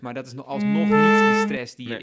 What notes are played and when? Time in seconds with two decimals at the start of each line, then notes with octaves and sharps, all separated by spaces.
0.54 G#3
0.90 A4